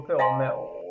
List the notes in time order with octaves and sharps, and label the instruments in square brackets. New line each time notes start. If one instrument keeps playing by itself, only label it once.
[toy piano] D#5 F5 G#5 A#5 C6